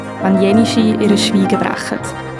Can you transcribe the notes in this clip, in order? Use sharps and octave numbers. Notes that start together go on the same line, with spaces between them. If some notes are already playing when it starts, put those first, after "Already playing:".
B2 B3 D4 E5
E5
B2 B3 D4 F5
A2 F3 A3 D4
A2 F3 A3 D4
B2 A3 D4
G5
E6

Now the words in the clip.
wenn Jenische ihre Schweigen brechen.